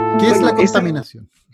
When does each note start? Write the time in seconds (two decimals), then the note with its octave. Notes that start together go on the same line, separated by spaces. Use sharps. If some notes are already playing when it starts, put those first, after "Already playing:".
Already playing: A2 F4 A4
0.13 A3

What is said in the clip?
¿Qué es la contaminación?